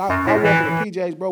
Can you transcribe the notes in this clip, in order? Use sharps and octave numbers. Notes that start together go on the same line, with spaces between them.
F#2
A2
E3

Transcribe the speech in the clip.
I, I walk in the PJs, bro.